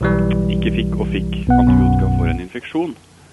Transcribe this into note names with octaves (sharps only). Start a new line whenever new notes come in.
B1 E3 G3
B1 B3 F#5
F#2 B2